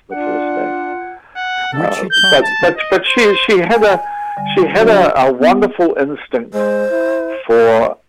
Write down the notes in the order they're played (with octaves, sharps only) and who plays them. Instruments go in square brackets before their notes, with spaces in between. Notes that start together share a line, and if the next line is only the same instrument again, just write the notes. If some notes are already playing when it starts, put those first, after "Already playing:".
[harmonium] D4 [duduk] F4 [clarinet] F#5
[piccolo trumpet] F#5
A4
G6
A5
D#5
C5
[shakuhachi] G#5
[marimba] D3 G3
[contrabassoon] F#3 [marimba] D4 E5
[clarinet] B3
[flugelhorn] G#3 [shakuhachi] C5
[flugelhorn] E4